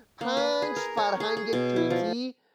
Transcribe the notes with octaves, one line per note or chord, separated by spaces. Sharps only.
A#3
B4
G#4
A#4
C#5
G#4
G#4
B2
E4
F3